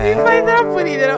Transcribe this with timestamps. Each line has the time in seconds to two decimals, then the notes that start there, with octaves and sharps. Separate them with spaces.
0.14 D3 A3
0.29 E3
0.43 E3
0.58 D3 G3
0.80 D3